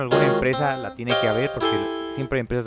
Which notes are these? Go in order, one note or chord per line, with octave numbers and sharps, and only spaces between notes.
D#3 G#3 C#4 F4 F#4 G#4
C4
G4 C5 C#5 D#5 F5 G5
E4 G4 A4 G#5 C6